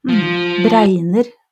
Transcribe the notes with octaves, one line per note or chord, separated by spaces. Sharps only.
F3